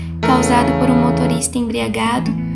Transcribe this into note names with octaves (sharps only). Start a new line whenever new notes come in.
C#3 E3 A3 A#4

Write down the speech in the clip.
causado por um motorista embriagado